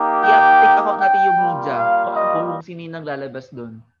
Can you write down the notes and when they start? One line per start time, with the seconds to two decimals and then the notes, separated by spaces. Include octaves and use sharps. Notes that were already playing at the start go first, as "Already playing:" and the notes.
Already playing: A#3 D#4 G4
0.24 G5
1.00 G5
1.38 G3 A#3 F4
1.76 F5
2.15 D#5